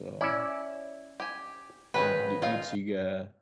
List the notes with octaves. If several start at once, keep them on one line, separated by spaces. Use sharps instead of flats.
C#4 E4 D5 E5
G4 G#5
G#1 C4 C#4 D#4 B4
C#4 D#4 F4 F5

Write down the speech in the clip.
äh, ja, die, die Züge